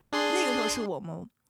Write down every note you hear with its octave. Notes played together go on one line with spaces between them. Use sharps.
D4 G#4 C6